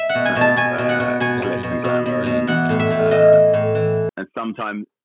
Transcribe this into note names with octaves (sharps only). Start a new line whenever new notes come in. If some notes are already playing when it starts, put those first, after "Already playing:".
Already playing: E5
F#5
B2
G#5
B2
A5
B2 G#5
B2
F#5
B2
B2 G#5
B2
B2
B2
B2
B2
E3 F#5
A2
E5
A2
E3 D#5
E3
A2
E3